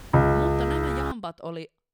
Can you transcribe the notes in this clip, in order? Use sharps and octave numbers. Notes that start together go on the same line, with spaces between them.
C#2